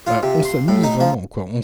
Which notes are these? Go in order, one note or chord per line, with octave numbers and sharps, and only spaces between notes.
F4
C3
C6
A2
D#4
F3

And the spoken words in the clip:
Euh, on s'amuse vraiment, quoi.